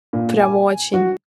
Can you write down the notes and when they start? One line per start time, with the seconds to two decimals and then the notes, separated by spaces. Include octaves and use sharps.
0.13 A#2
0.40 G#5
0.94 F#4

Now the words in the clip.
Прям очень.